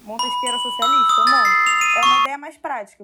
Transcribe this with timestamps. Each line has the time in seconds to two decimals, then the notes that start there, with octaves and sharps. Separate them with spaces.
0.19 B5
0.47 F#7
0.82 E6
1.09 D#6
1.27 A6
1.45 C7
1.67 F7
1.81 D#7
2.03 C#6